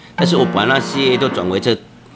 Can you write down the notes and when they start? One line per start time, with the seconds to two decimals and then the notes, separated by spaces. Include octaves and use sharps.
0.18 F#2 F3
0.37 A#2
0.56 A#2
0.76 G#2
0.94 F#2
1.13 G#2
1.31 A#2